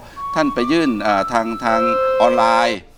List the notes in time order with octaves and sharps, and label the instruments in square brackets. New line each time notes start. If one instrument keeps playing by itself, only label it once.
[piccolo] C#6
D6
E6
[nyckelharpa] C5